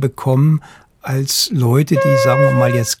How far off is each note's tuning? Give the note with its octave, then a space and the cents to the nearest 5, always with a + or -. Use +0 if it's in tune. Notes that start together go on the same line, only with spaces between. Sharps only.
C#5 -40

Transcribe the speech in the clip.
bekommen als Leute, die, sagen wir mal, jetzt